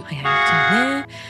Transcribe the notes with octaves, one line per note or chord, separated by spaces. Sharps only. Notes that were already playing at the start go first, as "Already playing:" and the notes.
F#4 G#4 F5 F#5 C#6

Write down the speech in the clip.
早いうちにね。